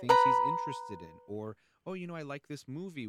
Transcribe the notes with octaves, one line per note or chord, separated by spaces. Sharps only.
B4 A#5 B5